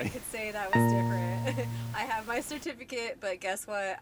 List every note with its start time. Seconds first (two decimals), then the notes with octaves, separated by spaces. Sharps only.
0.73 A#2 A#5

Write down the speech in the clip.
I could say that was different. I have my certificate, but guess what?